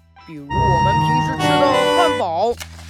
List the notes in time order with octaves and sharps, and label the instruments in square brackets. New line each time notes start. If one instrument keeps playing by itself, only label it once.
[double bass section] F1 C#2 G2 [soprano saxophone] A#5
[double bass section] D#3
[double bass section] G2 [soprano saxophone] D4 [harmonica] F#4
[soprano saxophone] D4 [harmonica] B4